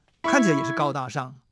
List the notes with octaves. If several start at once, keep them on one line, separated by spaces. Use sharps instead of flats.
E4 B5 C#6 G#6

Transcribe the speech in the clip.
看起来也是高大上。